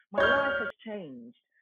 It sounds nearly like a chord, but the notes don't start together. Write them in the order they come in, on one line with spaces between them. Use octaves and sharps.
C#5 G6 F6